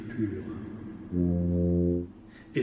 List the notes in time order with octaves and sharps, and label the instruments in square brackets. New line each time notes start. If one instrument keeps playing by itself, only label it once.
[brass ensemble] F2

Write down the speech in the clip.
purs. Et